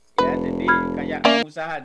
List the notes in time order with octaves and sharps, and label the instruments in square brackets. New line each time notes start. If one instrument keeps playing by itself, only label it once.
[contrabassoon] F1 [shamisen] B4
[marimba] B5 F6 G#6
[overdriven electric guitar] A#3 [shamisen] C#4 D5 E5